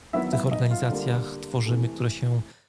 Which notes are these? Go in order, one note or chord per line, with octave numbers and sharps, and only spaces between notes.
D#3 F#3 B3 E4 E5
E4 E5
D#4 D#5
F4 F5
D3 G3 A#3
C3 E3 A3